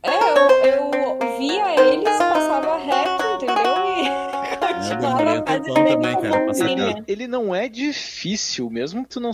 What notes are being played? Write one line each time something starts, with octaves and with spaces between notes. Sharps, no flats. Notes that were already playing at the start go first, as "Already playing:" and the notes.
F3 C#5
A#4
C4 C#5
C5
C4
C4
A#3
F#3
D#3 C5
D#3 G#4
F4
C3 D#4
F#3
C#4 F#4
F#4
F#3 F#4
F#3 F#4
G#4
F#4
F#3
C#4
C#4
F#3 F4
F#3
D#4
D#4
C4 D#4
F#3
C4
F#3